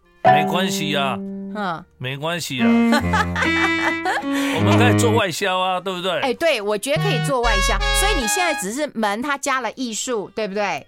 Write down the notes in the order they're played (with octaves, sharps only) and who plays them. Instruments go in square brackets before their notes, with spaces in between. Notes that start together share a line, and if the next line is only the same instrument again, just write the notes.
[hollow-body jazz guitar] G3 G#5 B5 [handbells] E5 F#5 A6
[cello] A#3
F2
E4
C#4
G#2
[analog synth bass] D#3 [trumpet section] F#4
[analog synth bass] F1 [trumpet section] C#5
[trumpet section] G#4 C#5
D#4 G#5